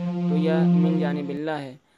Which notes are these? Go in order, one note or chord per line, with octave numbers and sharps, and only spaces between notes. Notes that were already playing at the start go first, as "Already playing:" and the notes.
Already playing: F3